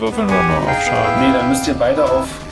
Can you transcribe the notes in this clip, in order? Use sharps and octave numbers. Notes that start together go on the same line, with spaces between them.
B3
G4 F#5 G#5
D#4
G#4 F5 G5
B3
E4
B3
B3
B3
B3
E4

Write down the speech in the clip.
würfeln oder nur auf Schaden? Nee, dann müsst ihr beide auf